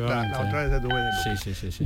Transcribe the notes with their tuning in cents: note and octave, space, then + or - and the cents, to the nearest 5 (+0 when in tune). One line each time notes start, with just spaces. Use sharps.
G5 +15
G5 -45